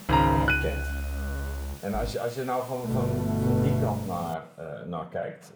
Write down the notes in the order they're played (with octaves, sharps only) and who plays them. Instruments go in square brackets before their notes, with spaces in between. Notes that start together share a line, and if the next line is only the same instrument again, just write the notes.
[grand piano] G#1 C#3 A#5 [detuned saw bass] C#2
[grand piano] F#6 D#7
[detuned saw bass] G#1
[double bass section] G1 B2 A3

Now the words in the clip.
uh, kent. En als je, als je nou van, van, van die kant naar, uh, naar kijkt,